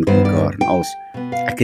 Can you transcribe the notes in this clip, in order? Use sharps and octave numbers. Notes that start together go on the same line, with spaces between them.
G2 D#3 B3 C5
D5
G5
B2 B3
F5